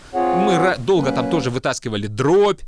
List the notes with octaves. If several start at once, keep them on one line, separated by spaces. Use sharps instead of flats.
C4 F4 G#4 C#5 F#5
F#3 A#3 C#4 B4